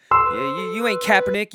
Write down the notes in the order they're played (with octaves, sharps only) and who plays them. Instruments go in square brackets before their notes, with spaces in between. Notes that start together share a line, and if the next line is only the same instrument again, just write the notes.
[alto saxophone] A4 [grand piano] C6 E6
[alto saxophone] B4
C5
A4
B4
B4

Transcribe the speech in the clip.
Yeah, you, you ain't Kaepernick.